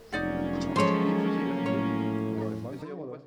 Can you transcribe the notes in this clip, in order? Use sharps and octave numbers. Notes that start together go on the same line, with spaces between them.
F1 F#3 A#3 C#4 D#4 D5 F#5
F3 G#3 A3 C5 C#5
A2 C#5